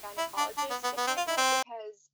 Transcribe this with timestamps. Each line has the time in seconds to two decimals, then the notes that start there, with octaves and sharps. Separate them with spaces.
0.18 E4
0.37 D4
0.58 D4
0.70 B3
0.84 B3
0.97 B3
1.07 C4
1.17 F4
1.27 E4
1.37 C4